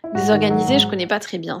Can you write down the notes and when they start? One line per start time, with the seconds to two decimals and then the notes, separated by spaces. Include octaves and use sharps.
0.04 E4
0.15 G#2 F#4
0.32 D#3
0.50 F#3
0.67 G#2